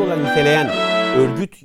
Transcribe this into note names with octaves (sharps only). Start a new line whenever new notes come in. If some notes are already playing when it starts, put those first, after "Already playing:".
Already playing: E3 B3 D4
G5
F#3 A3 E4 E5